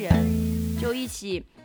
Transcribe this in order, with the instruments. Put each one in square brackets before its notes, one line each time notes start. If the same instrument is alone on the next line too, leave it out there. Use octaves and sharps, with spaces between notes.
[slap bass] E2 A3